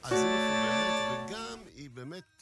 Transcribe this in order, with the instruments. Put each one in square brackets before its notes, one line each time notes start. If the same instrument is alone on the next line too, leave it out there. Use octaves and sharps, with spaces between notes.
[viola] A3 [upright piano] F#4 [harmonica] C#5 D5 A5